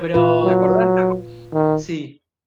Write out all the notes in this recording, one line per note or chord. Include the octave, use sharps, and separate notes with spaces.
A#2 F4 B4
F#3
D#3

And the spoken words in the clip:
pero... ¿Te acordás? Sí.